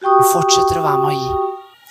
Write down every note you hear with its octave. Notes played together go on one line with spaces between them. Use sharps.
F#4 G4 G5 C#6 D#6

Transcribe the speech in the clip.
Vi fortsetter å være med å gi.